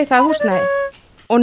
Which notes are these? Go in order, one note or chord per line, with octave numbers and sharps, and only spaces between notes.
B5
D#5
D5
C#5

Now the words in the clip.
í það húsnæði. Og